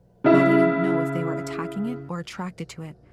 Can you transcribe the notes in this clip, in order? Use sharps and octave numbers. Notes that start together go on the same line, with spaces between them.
C#3 E4